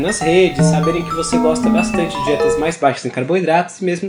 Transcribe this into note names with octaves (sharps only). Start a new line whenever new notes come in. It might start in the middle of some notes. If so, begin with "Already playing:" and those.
A#6
F#5
E3
D6
E6
B3
A3
E7
G#3
B5
E5
A#4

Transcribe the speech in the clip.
nas redes, saberem que você gosta bastante de dietas mais baixas em carboidratos e mesmo